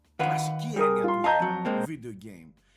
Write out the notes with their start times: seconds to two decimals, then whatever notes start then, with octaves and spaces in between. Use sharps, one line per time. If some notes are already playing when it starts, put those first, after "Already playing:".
0.19 D#3 B4 F5 F#5
0.76 G3 G#4 A#4 D#6
1.04 F4 C6
1.24 D#5 F5 A5 A#5 G6
1.40 F2 F#3
1.65 G#3 A#3 C4